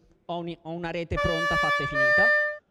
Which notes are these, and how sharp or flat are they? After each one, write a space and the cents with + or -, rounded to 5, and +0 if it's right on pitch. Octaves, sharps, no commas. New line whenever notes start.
D5 -25
D5 +30